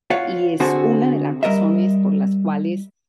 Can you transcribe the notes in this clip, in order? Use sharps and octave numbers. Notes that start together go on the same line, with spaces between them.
F4 C#5 F5 F#5
D3 C4 F#4 G#4 A4 A5
G3 A#4 D#5 E5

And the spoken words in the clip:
Y es una de las razones por las cuales